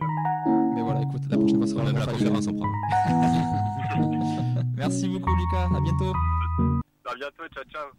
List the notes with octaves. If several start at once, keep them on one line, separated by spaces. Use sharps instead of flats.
D#3 B5
A#5
G#5
F#5 A#5
A#3 C#4 E4
C#3
G#3 C#4 E4
C#3
G#3 D#4
G#2 B5
A#5
G#5
F#5 A#5
E3 B3
G#2
D#3 A#3 D#4
B2
F#3 C#4
E2 A#5 C#6
C#3 F#3
E2 B5 D#6
C#3 F#3 A#3